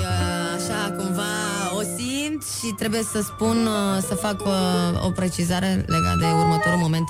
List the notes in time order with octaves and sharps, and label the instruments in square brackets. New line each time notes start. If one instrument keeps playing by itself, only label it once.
[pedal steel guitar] F3 D4
[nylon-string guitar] G2
F#4
E5
C3
B4
E5
G#4
G#4
A4
[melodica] E6
G#4
D#5